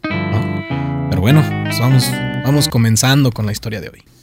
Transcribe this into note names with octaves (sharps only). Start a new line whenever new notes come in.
D#4
G2 D3 F3 E4
E2 C#3 E3
G#2 D#3 F4
F#4
D#4
E4
C2 B2 D4
C#4
D4
D#3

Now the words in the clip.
¿no? Pero bueno, pues vamos, vamos comenzando con la historia de hoy.